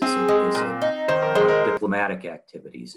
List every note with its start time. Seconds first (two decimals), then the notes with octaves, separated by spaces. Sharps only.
0.02 C4 G#4
0.28 G#3
0.55 A#2
0.82 D#4
1.08 D#3 C5
1.22 A#4
1.35 G#3 C5
1.48 A#4